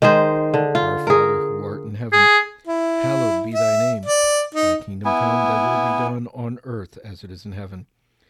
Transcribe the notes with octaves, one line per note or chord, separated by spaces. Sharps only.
D#3 G#3 G#4 C5
D3
F4
G#4 A#4
G#4
E4
E5
D5
D#4
B3 E4 G#5